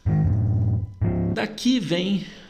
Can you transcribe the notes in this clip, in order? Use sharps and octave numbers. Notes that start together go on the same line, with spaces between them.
G#2 D#3 G#3
F#2 A2
G#2 F3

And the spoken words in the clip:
Daqui vem,